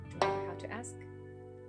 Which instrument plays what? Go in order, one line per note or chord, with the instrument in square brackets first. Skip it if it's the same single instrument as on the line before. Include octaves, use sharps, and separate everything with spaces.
[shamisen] G3